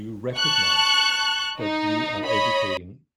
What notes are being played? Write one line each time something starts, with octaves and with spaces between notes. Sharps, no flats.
A5 C#6 F#6
D#4
C#5 D#5 B5